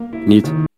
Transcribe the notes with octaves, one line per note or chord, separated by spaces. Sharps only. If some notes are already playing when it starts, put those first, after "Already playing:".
Already playing: A#3
E4
D#3